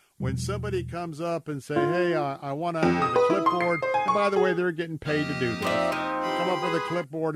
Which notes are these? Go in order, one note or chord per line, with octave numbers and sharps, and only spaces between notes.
E2 B2 F3 G3
F4
F2
D#6
B4
E4
C6
C7
C5
G#5
C#6
G#4
F2 A#3 G4 D#5 F6
C4 D#4 F4 D5 E5
F3
E3 G4 B5 C6
G#4 B4 D#6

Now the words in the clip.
when somebody comes up and say, hey, I, I want to, with a clipboard, and by the way, they're getting paid to do this, come up with a clipboard